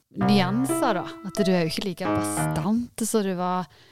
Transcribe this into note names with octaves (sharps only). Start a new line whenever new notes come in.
C2
E4
E5
G#2
D#2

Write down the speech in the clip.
nyanser, da. At du er jo ikke like bastant som du var